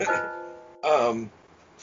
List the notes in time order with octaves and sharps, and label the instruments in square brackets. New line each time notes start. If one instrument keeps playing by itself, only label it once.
[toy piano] F4 B4 C5 D#5 G#5 A5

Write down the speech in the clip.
um,